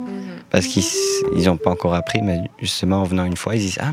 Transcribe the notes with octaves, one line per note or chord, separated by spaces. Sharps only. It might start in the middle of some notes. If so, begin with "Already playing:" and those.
Already playing: B3
C4
E4
G4
A4
C5
E5
F5
E5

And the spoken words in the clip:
Mhm. Parce qu'ils n'ont pas encore appris, mais justement, en venant une fois, ils disent Ah,